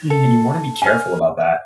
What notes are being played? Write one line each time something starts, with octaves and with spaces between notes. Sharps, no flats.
A4
G#5 F6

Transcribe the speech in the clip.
Mm. And you want to be careful about that.